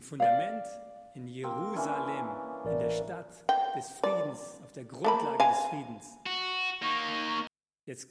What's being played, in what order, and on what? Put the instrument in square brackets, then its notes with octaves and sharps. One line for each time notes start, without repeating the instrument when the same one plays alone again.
[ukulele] D5 F5
[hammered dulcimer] A#3 C4 A#4
E3 C#4 D4
[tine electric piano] A1 A#4 D5
[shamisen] G5
D5
A3 A#3 B5
F5 G#5
[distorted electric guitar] F#4
[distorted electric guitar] A#3 D#4 [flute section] C#6